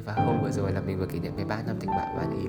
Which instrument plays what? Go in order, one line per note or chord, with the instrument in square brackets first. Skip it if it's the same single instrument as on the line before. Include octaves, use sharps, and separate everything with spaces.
[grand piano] A1 G2 D3 A3 C4 G5
A5
G5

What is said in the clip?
Và hôm vừa rồi là mình vừa kỷ niệm 13 năm tình bạn bạn ấy